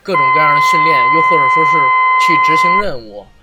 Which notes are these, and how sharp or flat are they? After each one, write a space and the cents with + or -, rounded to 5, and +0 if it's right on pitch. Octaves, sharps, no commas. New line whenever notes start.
C6 -30